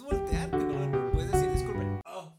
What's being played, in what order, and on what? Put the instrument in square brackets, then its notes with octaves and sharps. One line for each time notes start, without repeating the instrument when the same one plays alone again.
[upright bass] E3 [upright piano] G4
[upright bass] E3
[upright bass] D3 [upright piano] F#4
[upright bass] C#3
[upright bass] B2 [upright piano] G4
[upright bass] B2
[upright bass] D3 [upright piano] F#4
[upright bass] B2
G2